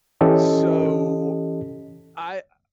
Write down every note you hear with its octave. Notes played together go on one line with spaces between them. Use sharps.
E3 C#4 G4 A4 D#5